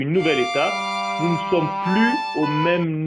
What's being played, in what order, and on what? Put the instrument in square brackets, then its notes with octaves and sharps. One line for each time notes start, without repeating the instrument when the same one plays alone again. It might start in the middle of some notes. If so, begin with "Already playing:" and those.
[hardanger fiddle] F5 D6
[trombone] G3
[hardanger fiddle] A5
[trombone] B4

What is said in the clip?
une nouvelle étape, nous ne sommes plus au même